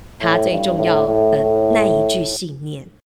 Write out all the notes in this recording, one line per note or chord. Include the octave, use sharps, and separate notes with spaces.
A2
G2
A2
A2
A2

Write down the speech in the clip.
他最重要的那一句信念，